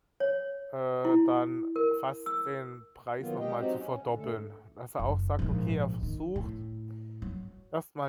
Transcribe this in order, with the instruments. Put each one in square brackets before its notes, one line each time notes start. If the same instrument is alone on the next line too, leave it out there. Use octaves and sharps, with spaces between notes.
[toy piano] C#5
E4
A#4
E6
[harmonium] D#3 F#3 A#3 B3 F4
G#3 G4 D#5 G5
F#3 C4 D#4 F#4 G4
C#4
D3
G2 A3 A4
[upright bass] F#1
A#1 G#2
D#3
A2
F#3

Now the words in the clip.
äh, dann fast den Preis nochmal zu verdoppeln. Dass er auch sagt, okay, er versucht erstmal